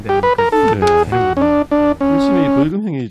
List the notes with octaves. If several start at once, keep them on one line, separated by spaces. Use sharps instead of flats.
G4
B4
A#4
A4
G#4
F#4
C#4
D4
D4
C#4